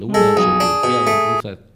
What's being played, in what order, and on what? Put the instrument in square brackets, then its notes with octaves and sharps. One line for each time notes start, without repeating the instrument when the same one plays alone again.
[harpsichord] G#3 [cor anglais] A4
[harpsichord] B1 [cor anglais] G#4
[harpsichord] D4
B2
A3